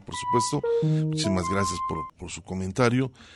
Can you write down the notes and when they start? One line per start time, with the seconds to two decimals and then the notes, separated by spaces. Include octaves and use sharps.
0.13 B5
0.64 A#4
0.82 D#3
1.24 E4
1.43 C6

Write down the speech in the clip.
por supuesto. Muchísimas gracias por, su comentario.